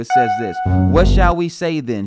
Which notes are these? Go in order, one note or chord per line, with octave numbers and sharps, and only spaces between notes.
F#5
F#2
G1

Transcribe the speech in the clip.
It says this What shall we say then?